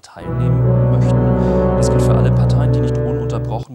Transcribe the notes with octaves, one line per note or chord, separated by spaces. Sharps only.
C2 B2 E3
D3 F#3
D3 F#3
D3